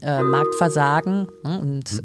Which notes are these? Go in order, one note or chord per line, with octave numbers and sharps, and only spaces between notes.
E4 F#4 A#4 C#5 D#6